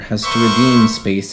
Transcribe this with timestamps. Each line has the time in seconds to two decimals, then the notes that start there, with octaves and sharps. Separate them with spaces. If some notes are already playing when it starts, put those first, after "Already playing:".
0.23 B3 A#4 C5 E5 C6 C#6